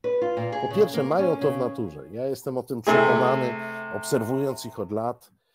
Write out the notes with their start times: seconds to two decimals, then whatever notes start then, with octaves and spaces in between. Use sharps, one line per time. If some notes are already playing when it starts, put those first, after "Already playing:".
0.04 B4
0.22 F4
0.37 A#2
0.52 G#4
0.71 C#3
0.94 A#3
1.19 C#4
1.41 C#3
2.87 C3 A3 G#4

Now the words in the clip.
Po pierwsze, mają to w naturze. Ja jestem o tym przekonany, obserwując ich od lat,